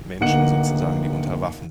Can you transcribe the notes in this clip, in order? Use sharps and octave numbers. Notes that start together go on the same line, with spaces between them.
D1 A#3 D#4 F#5 C#7 F#7